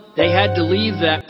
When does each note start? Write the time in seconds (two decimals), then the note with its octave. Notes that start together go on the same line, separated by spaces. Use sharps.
0.19 G2 C5 F#5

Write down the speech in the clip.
they had to leave that